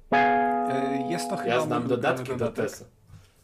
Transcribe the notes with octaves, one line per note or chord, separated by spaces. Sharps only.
B3 G#4 F5 G#5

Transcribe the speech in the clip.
E, jest to chyba ja znam dodatki do TESO.